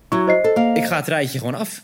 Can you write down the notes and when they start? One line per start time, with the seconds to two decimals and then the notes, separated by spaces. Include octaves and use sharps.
0.12 F#3 E4 C#6
0.28 C5 D#5 C7
0.44 A4
0.56 A#3 F5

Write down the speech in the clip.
Ik ga het rijtje gewoon af.